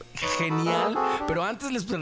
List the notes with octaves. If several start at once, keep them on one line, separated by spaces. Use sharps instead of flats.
D#4 B4 C#5
D#4 F#4 A4 A5 B5
A3 A#3 G#4 B4 D#5 E6
C4 F#4 G#4 A4
D4 G4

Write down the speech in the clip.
genial. Pero antes les